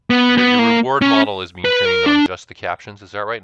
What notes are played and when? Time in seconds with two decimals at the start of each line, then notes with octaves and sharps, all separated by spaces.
0.10 B3
0.38 B3
0.59 A#3
1.02 C#4
1.65 B4
1.85 A#4
2.06 D4